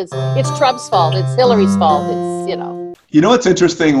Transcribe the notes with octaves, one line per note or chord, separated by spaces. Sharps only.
C3
D4
C3
G2
F3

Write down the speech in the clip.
It's it's Trump's fault. It's Hillary's fault. It's you know. You know what's interesting?